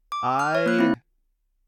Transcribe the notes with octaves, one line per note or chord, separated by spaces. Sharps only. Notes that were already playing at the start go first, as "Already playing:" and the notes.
D6
F6
C#5
A#3 F#6
C4 E4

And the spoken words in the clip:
I